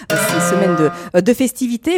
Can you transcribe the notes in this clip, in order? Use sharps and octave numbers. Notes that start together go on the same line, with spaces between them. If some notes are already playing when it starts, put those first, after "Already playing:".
G#3
G3
A3
F3